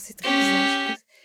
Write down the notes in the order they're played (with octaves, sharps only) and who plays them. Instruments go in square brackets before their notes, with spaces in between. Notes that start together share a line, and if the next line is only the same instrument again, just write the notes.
[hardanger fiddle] C#4 G4